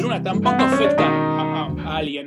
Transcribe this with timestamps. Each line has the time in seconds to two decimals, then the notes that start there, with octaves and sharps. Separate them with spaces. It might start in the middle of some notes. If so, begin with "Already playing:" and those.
Already playing: C3 E3 G3 C4 E4
0.31 G2 E3 A3
0.46 B3
0.59 C4
0.72 C#4
0.84 D4
0.98 B2 D#3 G#3 C#4 D#4 F#4
1.66 E1 D2 D3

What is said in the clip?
luna, tampoco afecta a, a- a alguien.